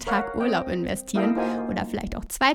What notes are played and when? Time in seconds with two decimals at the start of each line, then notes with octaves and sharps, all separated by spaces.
0.07 A#4 C#5 F5 F#5
0.40 C4 D#5 G5
1.15 A#3 E4 A4 D#5 F5 G5
1.35 A#3 D#4 F4 F#4 C5 G#5